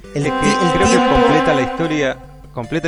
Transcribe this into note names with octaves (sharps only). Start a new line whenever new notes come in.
B3 C4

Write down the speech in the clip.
el, es que ti- el creo tiempo que completa la historia completa